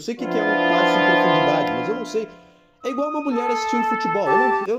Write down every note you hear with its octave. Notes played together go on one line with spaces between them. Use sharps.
F3 B3 D4 E4 F4
D#6
A4
G4 A5